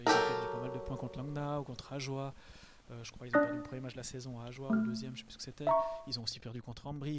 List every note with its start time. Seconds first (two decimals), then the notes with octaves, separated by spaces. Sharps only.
0.07 F#3 G4 A4 A#4
3.33 D4 D5 D#6 F#6 A#6
4.70 A3 F6
5.67 E5 A#5 C#6